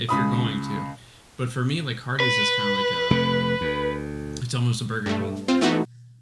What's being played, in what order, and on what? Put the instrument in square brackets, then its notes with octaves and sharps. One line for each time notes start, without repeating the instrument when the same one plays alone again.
[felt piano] C#2 B5 D#6
[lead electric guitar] B4
[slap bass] F1 C3 A3
D2
[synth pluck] G2 A3
C4 F4 C5
E3 A3 B3 D#4 F#4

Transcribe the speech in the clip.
if you're going to. But for me, like Hardee's is kind of like a. It's almost a Burger King.